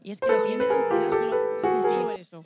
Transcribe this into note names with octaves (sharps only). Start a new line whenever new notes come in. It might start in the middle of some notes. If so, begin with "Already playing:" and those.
C5
A4 B4
B4
G#4 A#4
F4 G4
G4 A4
A4 B4
F#4 G#4
G#4 A#4